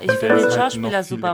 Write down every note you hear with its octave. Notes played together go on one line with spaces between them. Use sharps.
C5
B3 E4 A4 B4 D5
B4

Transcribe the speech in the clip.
Ich finde den halt Schauspieler viel super.